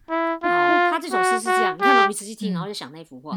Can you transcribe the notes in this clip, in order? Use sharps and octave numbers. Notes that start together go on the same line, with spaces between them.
E4
F4
F#4
F#4
G4